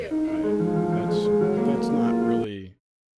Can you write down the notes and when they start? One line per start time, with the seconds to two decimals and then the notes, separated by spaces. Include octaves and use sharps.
0.11 D#4
0.28 D#4
0.43 G#3
0.60 F3
0.76 F3
0.92 F3
1.08 G#3
1.25 G#3
1.41 F#3
1.57 A#3
1.73 A#3
1.89 A#3
2.06 F4
2.22 F4